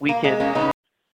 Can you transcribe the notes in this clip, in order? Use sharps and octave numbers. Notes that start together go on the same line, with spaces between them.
A#3
G#3
A#3 C#4
C#3 B3 D#4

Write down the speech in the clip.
we can